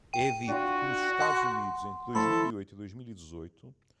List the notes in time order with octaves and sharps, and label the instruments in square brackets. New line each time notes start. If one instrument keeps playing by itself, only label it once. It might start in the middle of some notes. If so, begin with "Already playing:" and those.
[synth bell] G5 D#7
[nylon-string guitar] D4 F4 [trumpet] F#4
[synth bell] F#5 C6 [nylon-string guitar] A5
[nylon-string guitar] F3 A3 E4 [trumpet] A4 [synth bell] B5 C6